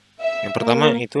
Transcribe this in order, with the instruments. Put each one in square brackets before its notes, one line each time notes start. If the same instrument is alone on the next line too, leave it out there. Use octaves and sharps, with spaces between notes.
[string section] E5
A#3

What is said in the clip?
yang pertama itu